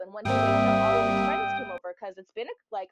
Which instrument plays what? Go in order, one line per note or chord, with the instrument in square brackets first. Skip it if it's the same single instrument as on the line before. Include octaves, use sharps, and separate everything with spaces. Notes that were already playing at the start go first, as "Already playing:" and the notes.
[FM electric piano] G#1 C4 [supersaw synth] G3 A#3 [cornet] E5 [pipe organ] G5 D#6